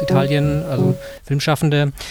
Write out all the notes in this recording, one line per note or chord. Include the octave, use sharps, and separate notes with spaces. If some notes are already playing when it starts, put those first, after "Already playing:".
Already playing: C#5
C#3 F#3
C#2
C#3 F#3